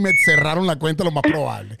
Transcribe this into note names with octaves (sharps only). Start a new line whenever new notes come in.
C#7
B6